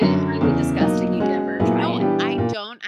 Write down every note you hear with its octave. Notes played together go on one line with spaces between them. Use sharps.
F#2 D3 F#3
E2 C#3 E3
B2 F#3 A#3 D#4
G#3 C#4 F#4
A#2 F#3 B3 E4 G#4
E3 G3 B3 D4 G4
A#2